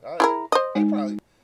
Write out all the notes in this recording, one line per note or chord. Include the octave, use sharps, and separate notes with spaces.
E4 G#4 A#4
C5 D#5
G#3 D#4